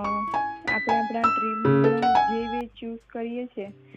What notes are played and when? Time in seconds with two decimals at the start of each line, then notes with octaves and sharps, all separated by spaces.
0.04 C#6
0.34 G#5
0.68 B6
0.89 G#5
1.24 E6
1.65 C#3
1.84 A4
2.02 F#5
2.15 G#5